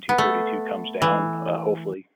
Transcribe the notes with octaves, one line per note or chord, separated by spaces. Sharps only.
B3
A3
E3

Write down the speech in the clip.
232 comes down, uh, hopefully